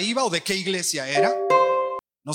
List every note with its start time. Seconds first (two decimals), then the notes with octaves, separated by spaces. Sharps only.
1.15 G4 D5 F5
1.50 C5